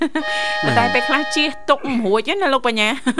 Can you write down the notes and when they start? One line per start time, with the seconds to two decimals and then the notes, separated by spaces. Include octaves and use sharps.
0.20 D#5 G#5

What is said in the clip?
ប៉ុន្តែពេលខ្លះជៀសទុកមិនរួចណាលោកបញ្ញា